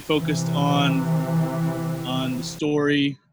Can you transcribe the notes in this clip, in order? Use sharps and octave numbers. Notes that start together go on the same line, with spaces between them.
C3 E3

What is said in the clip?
focused on on the story